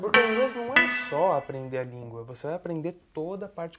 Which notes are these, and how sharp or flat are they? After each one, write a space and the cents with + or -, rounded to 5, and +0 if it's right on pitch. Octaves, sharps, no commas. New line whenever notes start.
A3 +0 A#4 +0 G5 -40
B3 +0 E5 +0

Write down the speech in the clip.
Porque o inglês não é só aprender a língua, você vai aprender toda a parte